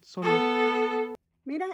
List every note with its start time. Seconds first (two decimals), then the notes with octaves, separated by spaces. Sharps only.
0.22 B3 A4